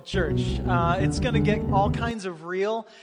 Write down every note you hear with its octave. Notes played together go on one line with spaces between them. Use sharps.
C2 F#3
B2
C2
B2
D#2
D3
D#2 G3
D3 G#3
D#2 A3
C#3 B3
D#2 B3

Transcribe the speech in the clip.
church. Uh, it's going to get all kinds of real